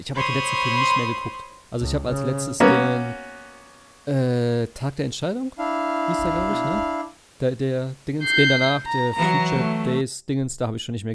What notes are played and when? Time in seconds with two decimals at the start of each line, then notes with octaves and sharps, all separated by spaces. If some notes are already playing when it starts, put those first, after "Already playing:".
0.15 C5 C#5 B5 C6 D#6
1.80 C#2
2.09 C#3
2.60 A#3 B3 C#4 F#4
5.58 D4 E4 F5
8.24 G6 C7
8.86 A#5
9.16 E3 F#3 A#5
9.53 A3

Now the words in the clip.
Ich habe auch die letzten Filme nicht mehr geguckt. Also ich habe als letztes den äh, Tag der Entscheidung, hieß der, glaube ich, Mhm. ne? Der, der Dingens, den danach, der Future Days Dingens, da habe ich schon nicht mehr